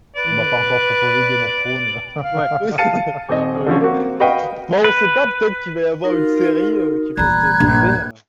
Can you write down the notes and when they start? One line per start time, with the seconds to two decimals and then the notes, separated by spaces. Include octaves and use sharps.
0.16 B4 D5
2.23 F5
2.78 F5 A5 A6 C#7 D#7
3.28 D#1 C4 D#5
3.66 D3 F3 C#4
3.81 A#3 C4 F#4
4.20 F#4 B4 D#5 F5 G5 B5
4.84 B4
6.04 D#4 F4 F#4 A#4
7.17 D#1 E3 D5 A#5 B5 F#6 G#6
7.60 A#1 G2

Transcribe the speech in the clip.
On m'a mhm. pas encore proposé Game of Thrones. ouais. ok. Bon, on sait pas, peut-être qu'il va y avoir une série euh, qui va se développer. Euh,